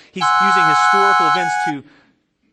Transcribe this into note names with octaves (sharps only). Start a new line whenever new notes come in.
F#5 G#5 C6 E6 F#6